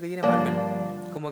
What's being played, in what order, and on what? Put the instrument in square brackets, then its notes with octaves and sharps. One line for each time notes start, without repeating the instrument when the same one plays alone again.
[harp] G2 D3 F3 [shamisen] A#3 D4